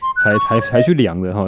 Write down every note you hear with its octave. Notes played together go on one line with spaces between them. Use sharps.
C6
F#6
C#6
C#6
C#5
D#5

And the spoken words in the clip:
才才才去量的哈。